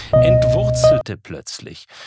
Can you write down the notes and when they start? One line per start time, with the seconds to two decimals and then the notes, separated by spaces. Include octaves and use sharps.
0.13 C#2 B2 D#5
0.84 D#5